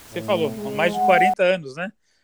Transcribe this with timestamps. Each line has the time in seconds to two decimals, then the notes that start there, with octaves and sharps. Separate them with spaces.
0.11 A2
0.56 G#3
0.94 F#5